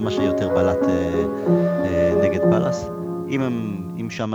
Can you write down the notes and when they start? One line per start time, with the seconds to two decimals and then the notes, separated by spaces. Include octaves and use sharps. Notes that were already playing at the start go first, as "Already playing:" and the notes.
Already playing: G#3 F#4
0.17 C#4 D#5
0.50 B4
0.81 C#4
1.14 G#3
1.42 D#5
1.46 F3 D5
1.78 C#4
2.11 G#3
2.43 F3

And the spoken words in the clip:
מה שיותר בלט אה, אה, נגד פאלאס. אם, אם שם